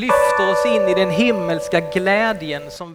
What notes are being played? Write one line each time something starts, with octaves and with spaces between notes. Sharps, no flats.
B4 C#5 D5 A5